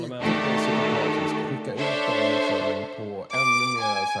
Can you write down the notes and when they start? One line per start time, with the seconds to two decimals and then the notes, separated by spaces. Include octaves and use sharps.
0.21 D#3 A3 D4 F#4 G4 A4
1.78 D4 A4 C5 C#5 E5
3.32 D6
3.80 G#5